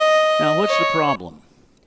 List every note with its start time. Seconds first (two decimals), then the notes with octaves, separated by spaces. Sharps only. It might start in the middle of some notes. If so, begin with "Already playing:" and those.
Already playing: D#5
0.68 C#5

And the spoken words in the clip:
Now, what's the problem?